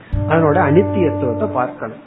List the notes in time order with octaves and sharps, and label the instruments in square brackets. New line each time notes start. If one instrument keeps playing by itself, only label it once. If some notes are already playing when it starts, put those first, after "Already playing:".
[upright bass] G2 A#2 [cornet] D4